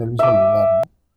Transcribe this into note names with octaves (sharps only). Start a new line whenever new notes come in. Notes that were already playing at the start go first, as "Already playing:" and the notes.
E5 D6